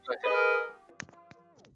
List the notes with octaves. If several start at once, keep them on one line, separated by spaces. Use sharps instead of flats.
G#4 A#4 B4 D#5